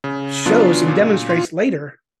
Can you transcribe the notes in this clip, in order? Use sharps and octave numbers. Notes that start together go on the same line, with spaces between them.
C#3
F#3 B3 D4 F4
A#2
F4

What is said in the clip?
shows and demonstrates later